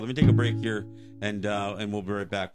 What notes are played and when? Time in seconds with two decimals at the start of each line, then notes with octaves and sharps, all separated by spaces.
0.22 A2 C#4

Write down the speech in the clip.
Let me take a break here, and uh, and we'll be right back.